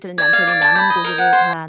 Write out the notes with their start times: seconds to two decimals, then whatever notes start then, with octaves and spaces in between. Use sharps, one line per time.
0.18 D5 G#6
0.33 F5
0.47 D5
0.62 A5
0.71 G#6
0.75 B5 G6
0.90 D#5
1.04 A#4
1.18 F#5
1.33 C5